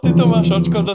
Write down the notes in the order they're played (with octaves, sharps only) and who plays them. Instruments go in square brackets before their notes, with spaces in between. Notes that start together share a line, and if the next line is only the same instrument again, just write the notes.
[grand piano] E2 C#3 F3